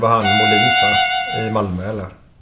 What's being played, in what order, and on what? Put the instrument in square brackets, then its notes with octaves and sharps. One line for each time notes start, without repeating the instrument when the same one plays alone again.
[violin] F5 F#5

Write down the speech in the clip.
Det var han Molins va? I Malmö eller?